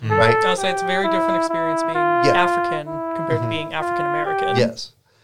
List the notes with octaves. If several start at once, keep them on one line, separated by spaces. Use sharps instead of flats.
A4
G4
E4
E4
F4
E4
F4
G4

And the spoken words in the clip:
Right? I'll say it's a very different experience being Yeah. Mm-hmm. African compared to being African American. Yes.